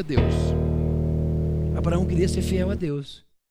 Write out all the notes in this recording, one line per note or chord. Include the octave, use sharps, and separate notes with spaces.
D#1 D#2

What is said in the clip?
a Deus, Abraão queria ser fiel a Deus.